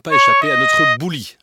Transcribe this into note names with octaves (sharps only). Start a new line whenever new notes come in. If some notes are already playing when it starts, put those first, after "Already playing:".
C#5
D#5